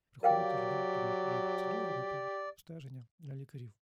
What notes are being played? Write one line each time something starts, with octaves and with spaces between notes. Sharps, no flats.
F#3 G4 A#4 D5 F5 G5